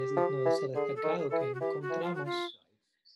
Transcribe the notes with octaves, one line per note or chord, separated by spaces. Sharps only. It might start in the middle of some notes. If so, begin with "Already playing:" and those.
Already playing: G4
F3
E3
D3 G#4
A4
D#3
G#4
E3 A4
G#4
F#4
E3 G4
F#4
E3
F4
F#4
F4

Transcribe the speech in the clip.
es digno de ser destacado que encontramos